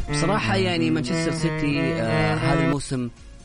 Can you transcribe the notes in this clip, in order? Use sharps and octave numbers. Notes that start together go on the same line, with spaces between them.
D3
A2
B2
E3
D#3
E3
D#3
E3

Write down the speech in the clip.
بصراحة يعني مانشستر سيتي آه هذا الموسم